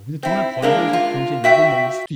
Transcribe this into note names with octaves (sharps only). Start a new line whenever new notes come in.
C4 E4
G#3 A#3 D4
F4
F#4 E5 G5